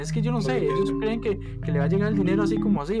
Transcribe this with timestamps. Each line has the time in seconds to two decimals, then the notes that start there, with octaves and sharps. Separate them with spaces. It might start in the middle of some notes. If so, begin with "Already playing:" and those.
0.04 D#3
0.45 G4
0.68 C6
0.82 C#4
1.17 G2
1.46 B2
1.63 E3
2.12 D4
2.26 E4
2.57 G#3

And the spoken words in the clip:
Es que yo no, sé. Ellos creen que, le va a llegar el dinero así como así.